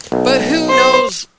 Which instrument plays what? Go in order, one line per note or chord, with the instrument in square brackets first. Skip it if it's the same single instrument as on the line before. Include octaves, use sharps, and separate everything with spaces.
[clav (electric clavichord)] B1
[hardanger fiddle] C5